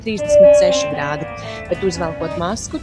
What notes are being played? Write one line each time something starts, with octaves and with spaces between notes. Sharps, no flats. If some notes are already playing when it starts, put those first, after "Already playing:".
D4
C#4
C4
B3
A#3
A3
B3
C#4
D#4